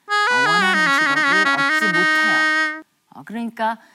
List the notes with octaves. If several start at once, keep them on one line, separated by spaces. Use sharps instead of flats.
G#4
B4
G#4
F#4
D#4
C#4
D#4
C#4
D#4
C#4
D#4
C#4
C#4
D#4
D#4
D#4